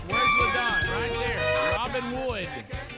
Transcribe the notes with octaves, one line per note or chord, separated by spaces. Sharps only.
C#6 D6
G#6
A#4
B4 D#5